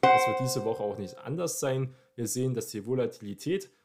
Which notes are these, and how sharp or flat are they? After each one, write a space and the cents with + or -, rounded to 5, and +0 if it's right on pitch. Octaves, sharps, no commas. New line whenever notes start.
C5 +0 F#5 +25